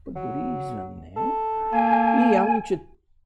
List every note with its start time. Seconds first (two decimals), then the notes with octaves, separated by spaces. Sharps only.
0.15 F#3
1.16 A4
1.73 A#3 G#5